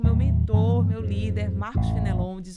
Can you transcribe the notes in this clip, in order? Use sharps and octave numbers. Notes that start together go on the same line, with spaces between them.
D#2 A2 F#3 A3
G2 E3 F3 B3
F2 G#2
A1 F2 A2